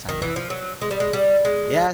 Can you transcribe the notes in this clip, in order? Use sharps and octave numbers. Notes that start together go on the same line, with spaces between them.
D#3
E3
F3
F#3
G#3
G3
G#3
G3
G#3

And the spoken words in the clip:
sana. Ya